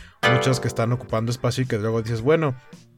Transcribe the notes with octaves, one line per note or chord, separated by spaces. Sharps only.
G3 B3 F4 A4 D5 F#5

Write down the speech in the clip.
muchos que están ocupando espacio y que luego dices bueno